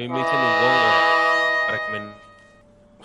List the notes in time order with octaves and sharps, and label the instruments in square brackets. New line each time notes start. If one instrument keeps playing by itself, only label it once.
[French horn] E3 [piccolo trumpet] D#5